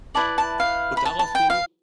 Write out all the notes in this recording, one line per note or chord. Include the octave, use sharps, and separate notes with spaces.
E4 B4 D5 A5
A5
F5
B5
A5
A5
G5
F5